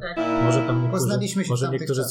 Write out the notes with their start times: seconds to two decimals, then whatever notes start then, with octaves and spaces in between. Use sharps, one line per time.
0.17 A#2 D#3 E4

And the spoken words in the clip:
Tak. Może tam niektórzy, Poznaliśmy się może niektórzy czasach.